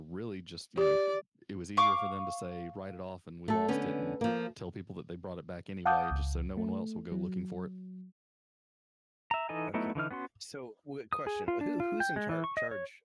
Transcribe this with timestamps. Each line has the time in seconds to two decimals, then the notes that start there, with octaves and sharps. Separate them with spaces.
0.78 G4 D5
1.77 F5 C#6 D6
3.48 A3 A4
3.68 D3 B3 C#4
4.21 F3 A#3
5.85 F5 F#5 A5 D6 D#6 G6
6.11 C#2
6.57 A3
7.12 F#3
9.31 E5 A#5
9.49 E3 D#4 A4 D#5 G#5
9.74 F#3 A3 B3 D#4 E4
9.95 D3 E3 D#4 F6
10.11 B3 C#4 F#4 C6
11.13 D#6
11.27 G#4
11.48 F4
11.61 D4
11.80 F4
12.00 G5
12.16 G#3
12.29 E3
12.44 C#6
12.57 D#5
12.71 C#5